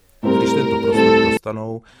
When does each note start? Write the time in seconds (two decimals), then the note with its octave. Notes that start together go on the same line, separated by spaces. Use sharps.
0.23 A2 G3 C4 G4 A#4
0.94 A2 G3 C4 G4 A4